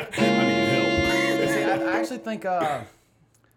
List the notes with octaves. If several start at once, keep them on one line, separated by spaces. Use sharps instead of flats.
C#3 G#3 A#3 E4 F4 C#5